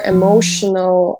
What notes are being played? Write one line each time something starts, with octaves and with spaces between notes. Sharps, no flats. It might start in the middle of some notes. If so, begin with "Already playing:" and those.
F3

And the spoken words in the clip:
emotional